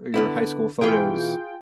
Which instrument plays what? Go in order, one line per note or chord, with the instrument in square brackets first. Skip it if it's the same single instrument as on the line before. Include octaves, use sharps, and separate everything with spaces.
[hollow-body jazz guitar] D3 B3 E4
[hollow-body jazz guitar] B2 E3 [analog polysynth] F4 G#4 G5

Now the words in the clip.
your high school photos